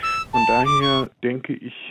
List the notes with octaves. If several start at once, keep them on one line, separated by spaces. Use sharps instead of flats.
E6
A5
D6
C#6